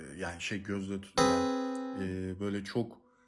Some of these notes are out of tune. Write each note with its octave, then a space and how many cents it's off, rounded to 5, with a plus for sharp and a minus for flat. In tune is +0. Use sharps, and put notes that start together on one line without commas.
C4 +5 G#4 +0 B4 +0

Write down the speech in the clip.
yani şey gözle yani e, böyle çok